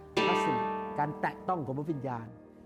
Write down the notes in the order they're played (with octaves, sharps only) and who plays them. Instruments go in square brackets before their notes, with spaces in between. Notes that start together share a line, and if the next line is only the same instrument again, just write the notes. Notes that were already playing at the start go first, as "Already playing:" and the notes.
[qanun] G3 A3 D#4 D5